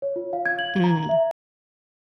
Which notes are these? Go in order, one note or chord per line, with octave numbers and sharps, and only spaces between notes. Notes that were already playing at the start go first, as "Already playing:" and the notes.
C#5
F4
F5
G#6
F#7
A#5
E5